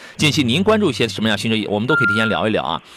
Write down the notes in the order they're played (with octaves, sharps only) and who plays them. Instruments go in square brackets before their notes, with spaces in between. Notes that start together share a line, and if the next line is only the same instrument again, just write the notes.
[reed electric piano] G2
F6